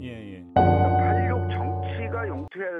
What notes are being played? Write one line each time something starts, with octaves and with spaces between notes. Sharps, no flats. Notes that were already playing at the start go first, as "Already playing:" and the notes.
Already playing: F2
F#2 D3 F3 F#5